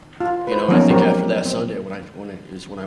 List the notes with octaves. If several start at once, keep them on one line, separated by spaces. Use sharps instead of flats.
F4
B4 C5
F3 F#3 A#3 B3 C#4 D#4
F#3 C4 G4 A#4
C4